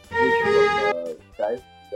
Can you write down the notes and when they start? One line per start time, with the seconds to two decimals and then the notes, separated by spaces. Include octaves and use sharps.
0.13 A#4
0.44 G#4